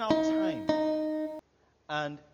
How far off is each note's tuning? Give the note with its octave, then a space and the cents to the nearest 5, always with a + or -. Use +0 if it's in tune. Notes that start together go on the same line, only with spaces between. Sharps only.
D#4 +30
D#4 -10